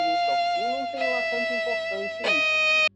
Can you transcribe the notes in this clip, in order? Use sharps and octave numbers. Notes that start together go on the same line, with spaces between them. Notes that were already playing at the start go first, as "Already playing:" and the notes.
Already playing: F5
E5
D#5